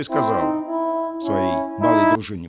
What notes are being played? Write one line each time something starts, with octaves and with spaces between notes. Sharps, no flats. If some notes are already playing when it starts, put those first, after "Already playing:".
C4 E4
D#4
E4
C#4 E4
D#4 E4